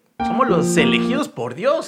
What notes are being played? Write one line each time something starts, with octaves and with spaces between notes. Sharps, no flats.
A#3 G5
F3
A#3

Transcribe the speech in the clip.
somos los elegidos por Dios.